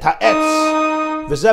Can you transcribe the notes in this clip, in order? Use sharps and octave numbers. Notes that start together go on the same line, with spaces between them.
D#4 D#6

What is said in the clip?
העץ, וזה